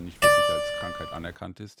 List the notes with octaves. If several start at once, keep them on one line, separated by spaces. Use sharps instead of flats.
D5